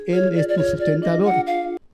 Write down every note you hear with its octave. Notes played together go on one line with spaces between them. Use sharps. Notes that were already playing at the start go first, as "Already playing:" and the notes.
Already playing: G#4
F4 C#5
F4 D5
D5
F4 C#5
F4 D5
D4 D#5
F4 F#5
F4 F5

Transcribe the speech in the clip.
él es tu sustentador.